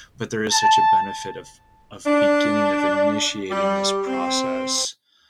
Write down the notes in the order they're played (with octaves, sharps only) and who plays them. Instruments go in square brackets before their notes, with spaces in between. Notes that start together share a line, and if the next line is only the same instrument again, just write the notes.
[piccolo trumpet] A5
[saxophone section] D4
G3
C4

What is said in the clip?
But there is such a benefit of of beginning of initiating this process